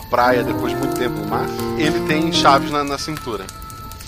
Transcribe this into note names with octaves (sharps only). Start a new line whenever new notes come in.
C4
C3 D4
D#4
C3
F4
D#3 F4
D#3
A#2 G4
A#2
F3 F4
F3
C3 D#4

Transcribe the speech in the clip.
praia depois de muito tempo no mar. Ele tem chaves na, na cintura.